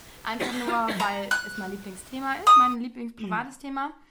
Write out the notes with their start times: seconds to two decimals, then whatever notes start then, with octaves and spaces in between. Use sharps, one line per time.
1.00 A#5
1.31 F#6
2.47 D#6